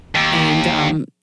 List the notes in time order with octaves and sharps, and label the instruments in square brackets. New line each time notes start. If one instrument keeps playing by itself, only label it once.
[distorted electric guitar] D#2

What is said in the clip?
And um,